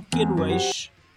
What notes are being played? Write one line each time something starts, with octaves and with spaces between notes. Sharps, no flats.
E2 C4
F#2
G4 C5 F#5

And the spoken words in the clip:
pequeno eixo